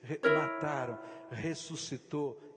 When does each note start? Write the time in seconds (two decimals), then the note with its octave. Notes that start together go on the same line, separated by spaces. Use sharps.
0.23 E4 A#4 C#5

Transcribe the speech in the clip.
mataram, ressuscitou